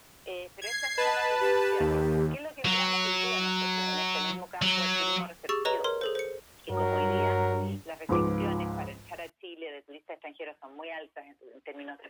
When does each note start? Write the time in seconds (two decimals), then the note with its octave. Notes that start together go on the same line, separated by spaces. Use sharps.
0.62 G#6 C7
0.98 B4 D#5 A5
1.40 G4
1.80 D#2
2.65 F#3
4.62 F#3
5.49 G4 G#4 C#6 E6 A6
5.65 B4 C#5 D#5 A#5
5.84 A#4 C#5 C6
6.01 G#4 A4 C5
6.15 C5 C#7
6.70 G2 F#3 A#4
8.09 C#2 G#2 F3 B4 D6